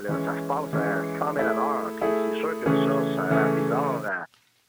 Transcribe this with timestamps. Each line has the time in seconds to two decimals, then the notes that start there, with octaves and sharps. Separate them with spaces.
0.08 E3 G#3 C#4
0.73 E3 G#3 C#4
1.37 A3 E4 G#4
2.01 A3 E4 G#4
2.66 C#3 E3 A3 C#4 G#4
3.30 C#3 E3 A3 C#4 G#4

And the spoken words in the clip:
Là. Ça se passe à 100 000 à l'heure. Puis c'est sûr que ça, ça a l'air bizarre à